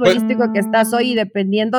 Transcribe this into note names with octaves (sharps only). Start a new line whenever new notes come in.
A3